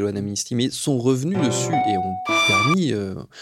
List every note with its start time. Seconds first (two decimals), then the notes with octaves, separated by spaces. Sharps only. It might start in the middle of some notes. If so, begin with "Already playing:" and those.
1.34 B2 F3 G3
1.73 F#5
2.29 E4 D6